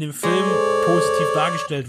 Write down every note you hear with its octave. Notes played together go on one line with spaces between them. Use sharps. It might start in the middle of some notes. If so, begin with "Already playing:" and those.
G#3 C#5 D5
A4 C5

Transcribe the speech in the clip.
dem Film positiv dargestellt